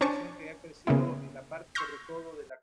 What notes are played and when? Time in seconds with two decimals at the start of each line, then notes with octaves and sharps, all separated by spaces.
0.01 C#4 D4 C5 G#5 A5 C#6
0.87 C#3 A#3 B3 E4
1.75 C6 C#6 E6 F6 G6 A#6